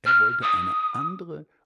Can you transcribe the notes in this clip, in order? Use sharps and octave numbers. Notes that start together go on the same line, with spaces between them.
F6
D#6